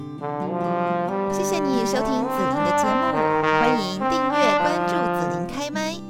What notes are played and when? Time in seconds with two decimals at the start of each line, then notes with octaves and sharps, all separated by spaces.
0.21 D3
0.50 F3
1.09 G3
1.96 A3
2.25 C4
2.55 D4
2.84 C4
3.13 D#3
3.43 D#3
4.01 C4
4.31 D4
4.60 F3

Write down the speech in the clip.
谢谢你收听子琳的节目，欢迎订阅关注子琳开麦。